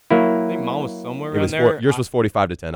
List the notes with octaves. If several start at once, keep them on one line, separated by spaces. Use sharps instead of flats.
F#3 A#3 E4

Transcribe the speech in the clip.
I think mine was somewhere around there. Four, yours was 45 to 10.